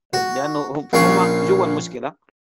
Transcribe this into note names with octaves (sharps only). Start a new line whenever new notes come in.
F#4
A#1 A#2 C#4 F5 C#6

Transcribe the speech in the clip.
لأنه هم جوا المشكلة